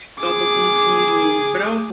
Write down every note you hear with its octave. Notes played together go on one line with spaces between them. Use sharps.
G#4 D6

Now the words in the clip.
Então, eu estou com um fundo branco,